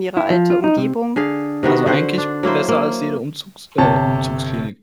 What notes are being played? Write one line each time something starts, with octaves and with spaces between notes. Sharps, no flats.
E4
F3
F4
D#4
C3
D3 G#4 F5
C3 D#3 B3 F#4
D3 C5 F#5
D4
F#3 A#3 E4 C5
A#3
G1 C3 C#5 A5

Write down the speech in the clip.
ihre alte Umgebung. Also eigentlich besser als jede Umzugs äh, Umzugsklinik.